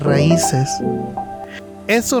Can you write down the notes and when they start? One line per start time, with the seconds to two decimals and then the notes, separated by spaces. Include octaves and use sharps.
0.06 F#2 E3 G3 B3 C#5
0.19 D5
0.30 E5
0.43 G5
0.80 B2 F#3 A3
1.17 G5